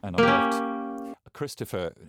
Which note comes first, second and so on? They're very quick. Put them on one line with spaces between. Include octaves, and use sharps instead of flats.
A#3 G4 C#4